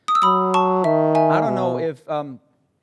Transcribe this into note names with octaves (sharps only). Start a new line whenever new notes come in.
D#6
E6
F#3 B5 D#6
A5 C#6
D#3 E5
E5 G#5
B2